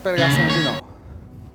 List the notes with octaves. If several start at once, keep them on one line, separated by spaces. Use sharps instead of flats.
C#3
D#2
C#5